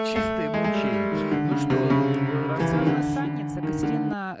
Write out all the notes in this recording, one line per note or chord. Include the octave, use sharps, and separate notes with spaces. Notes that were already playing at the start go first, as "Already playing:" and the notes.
Already playing: A3
A3
G#3
G#3
G3
G3
D#3
D3
C#3
C3
C#3
E3
D#3
D3
D3
D#3
D3